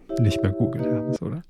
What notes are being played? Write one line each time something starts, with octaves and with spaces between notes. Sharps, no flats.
E4 G4 C#5 E5
A#3 D#4 G4 B4 D#5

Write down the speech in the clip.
nicht mehr googeln, Herr Hammes, oder?